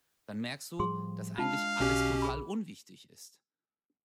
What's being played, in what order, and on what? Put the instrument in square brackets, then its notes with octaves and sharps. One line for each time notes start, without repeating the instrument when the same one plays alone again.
[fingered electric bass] A2 F3 G3 [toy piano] G#4 C6
[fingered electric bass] G#3 D4 [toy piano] F4 A5 [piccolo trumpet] F5
[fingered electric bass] B1 [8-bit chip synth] B2 C#4 G4
[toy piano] G#4 B5